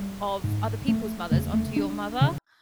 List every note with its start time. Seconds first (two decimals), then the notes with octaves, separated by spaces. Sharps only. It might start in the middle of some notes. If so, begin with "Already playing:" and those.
Already playing: G3
0.44 G#2
0.88 A3
1.31 E2 C#3 A3
1.53 A3
1.76 D4
2.21 C#3